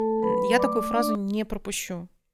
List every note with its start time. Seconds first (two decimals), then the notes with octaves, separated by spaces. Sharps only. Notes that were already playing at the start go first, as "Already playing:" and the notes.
Already playing: A3 A4 A5
0.22 F#3 B4 B5
0.58 A3 D5 D6
0.94 D4 D5 D6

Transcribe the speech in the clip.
Я такую фразу не пропущу.